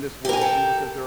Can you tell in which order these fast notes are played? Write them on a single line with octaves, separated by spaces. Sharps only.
G4 A#4 G#5 G5 A4